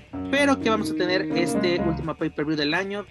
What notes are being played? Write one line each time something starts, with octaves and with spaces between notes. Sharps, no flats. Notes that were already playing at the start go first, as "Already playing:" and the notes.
F#2
F#2
D#3
D#3
D#3
C#3 A#3
A#3
C#3 G#3
C#2 G#3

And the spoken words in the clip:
Pero que vamos a tener este último pay-per-view del año.